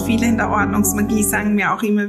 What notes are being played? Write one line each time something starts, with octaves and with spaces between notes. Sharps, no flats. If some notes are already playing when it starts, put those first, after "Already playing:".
Already playing: G1 F#2 E3 G3
B4
A4
G1 F#2 E3 G3 G4
F#4
G4
E3 G3 B4